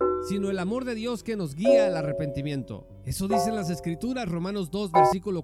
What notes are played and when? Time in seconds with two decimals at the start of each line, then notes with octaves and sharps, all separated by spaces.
0.01 D#4 F#4 B4
1.65 C#4 F#4 A#4 C#5 E5
3.30 G4 C5 F5 A5
4.94 F#4 B4 D#5 G5 B5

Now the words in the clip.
sino el amor de Dios que nos guía al arrepentimiento. Eso dicen las escrituras, Romanos 2, versículo